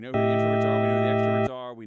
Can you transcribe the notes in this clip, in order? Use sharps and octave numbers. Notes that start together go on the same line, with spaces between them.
A2 G4 D#5 E5